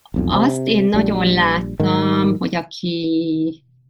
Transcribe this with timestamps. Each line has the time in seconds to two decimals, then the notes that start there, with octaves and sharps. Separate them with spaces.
0.14 E1 B1 F2
0.36 C3
0.94 A#1 G3
1.80 G#2 D#3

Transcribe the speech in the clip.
azt én nagyon láttam, hogy aki,